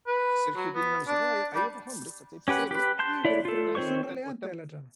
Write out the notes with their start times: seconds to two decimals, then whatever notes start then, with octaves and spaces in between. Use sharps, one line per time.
0.07 B4
0.56 F#3
0.75 B3
1.08 D4
1.55 G3
2.48 C#4 G4 B4 F#5
2.71 G4 B4
2.99 A5 C6 G6
3.25 E4 C#5 D5
3.45 F4 A4
3.75 D#3 C4 C5 C#5 C#6